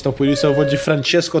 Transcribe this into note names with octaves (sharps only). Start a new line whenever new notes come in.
D5
C#5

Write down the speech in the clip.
então por isso eu vou de Francesco